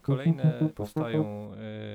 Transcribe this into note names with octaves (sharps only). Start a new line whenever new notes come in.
C#3
E3
D#3
D#3
G#2
D#3
D#3